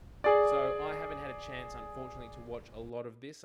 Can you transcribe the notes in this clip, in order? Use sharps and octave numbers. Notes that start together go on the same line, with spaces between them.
G#4 D5